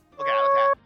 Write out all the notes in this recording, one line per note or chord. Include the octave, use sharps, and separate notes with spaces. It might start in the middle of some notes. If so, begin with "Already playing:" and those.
C#5